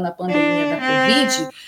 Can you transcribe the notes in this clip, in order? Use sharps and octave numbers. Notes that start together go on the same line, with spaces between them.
D4
C4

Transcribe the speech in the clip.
na pandemia da Covid,